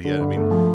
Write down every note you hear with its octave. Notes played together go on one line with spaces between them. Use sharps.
D3
G2
A3
F3